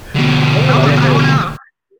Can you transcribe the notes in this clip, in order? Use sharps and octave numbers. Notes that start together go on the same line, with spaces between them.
B2 D3